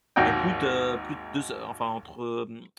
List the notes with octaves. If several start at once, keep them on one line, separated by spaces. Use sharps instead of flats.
G#1 D#2 D#4 F#4 D#5 G5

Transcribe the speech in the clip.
elle coûte euh, plus de deux, enfin entre, euh,